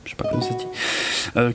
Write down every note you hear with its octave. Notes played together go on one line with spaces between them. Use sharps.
D#5
B4
F#4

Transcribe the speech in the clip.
je sais pas comment ça se dit,